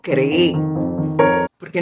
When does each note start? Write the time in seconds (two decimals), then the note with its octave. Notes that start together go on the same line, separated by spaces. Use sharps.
0.10 D#3
0.32 F2
0.54 D#3
0.75 F2
0.98 D#3
1.19 F2 A#4 C#5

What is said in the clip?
creé, porque